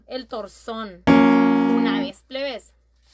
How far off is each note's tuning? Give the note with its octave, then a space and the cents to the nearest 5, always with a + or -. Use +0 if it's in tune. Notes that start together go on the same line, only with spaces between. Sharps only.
F#3 -45 A#3 +0 C#4 +0